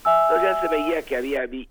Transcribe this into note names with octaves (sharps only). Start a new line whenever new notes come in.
E5 G#5 E6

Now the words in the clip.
Entonces ya se veía que había